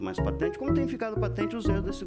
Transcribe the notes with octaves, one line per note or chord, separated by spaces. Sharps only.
C#2 C#3 E3 A#4
G#4
G#1 F#2 E3 E4
A#1 A#2 F#4
E4
G#1 F#2 E3 D#4
C#4